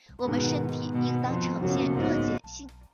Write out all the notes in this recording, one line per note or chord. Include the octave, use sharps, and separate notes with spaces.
G#2 B2 D#3 G#3 B3
B2
F2
C#2 F#2 B2 F#3 A#3 C#4
G#2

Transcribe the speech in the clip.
我们身体应当呈现弱碱性，